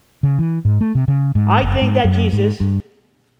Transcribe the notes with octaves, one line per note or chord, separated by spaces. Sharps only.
C#3
E3
G#2
A3
C3
C#3
G#2
F#1
G#2
F#2
G#2
G2